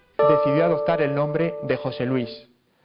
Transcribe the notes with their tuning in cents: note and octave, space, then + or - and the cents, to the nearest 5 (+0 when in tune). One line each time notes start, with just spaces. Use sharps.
A4 +10 D5 +0